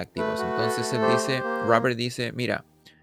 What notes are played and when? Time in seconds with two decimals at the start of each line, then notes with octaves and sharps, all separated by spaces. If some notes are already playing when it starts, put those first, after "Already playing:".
0.18 A3 B4
0.38 F#4
0.60 A4
0.81 A3
1.02 G4 C5
1.23 G4
1.43 A#3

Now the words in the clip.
activos. Entonces él dice, Robert dice, mira,